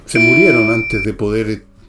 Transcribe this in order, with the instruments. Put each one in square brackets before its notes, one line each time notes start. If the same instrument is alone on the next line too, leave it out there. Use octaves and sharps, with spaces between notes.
[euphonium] E4 [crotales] D7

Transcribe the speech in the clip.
se murieron antes de poder